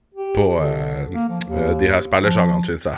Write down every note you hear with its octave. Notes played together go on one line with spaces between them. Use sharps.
G4
D3
A#3
F3
D#2
F3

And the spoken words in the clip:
på eh, eh, de her spillersangene, syns jeg.